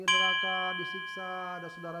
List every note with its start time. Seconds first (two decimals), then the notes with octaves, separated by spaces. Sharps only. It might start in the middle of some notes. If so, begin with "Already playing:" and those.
0.08 C6 G#6 D7 F#7 G7